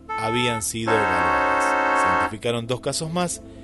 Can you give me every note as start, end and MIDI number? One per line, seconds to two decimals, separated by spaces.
0.09 0.58 69
0.87 2.26 61
0.87 2.26 63
0.87 2.26 66
0.87 2.26 69
0.87 2.26 72
0.87 2.26 73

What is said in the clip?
habían sido evaluadas. Se identificaron dos casos más